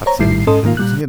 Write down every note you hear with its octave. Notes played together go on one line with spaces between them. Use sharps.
C5 C#5 A#5
A#1 A2 D#3 G3 E4 C7
G#2 C#4 A4 D#5 C6 D#6
G#2 D#3 A#3 F4
A#2 G3 F#6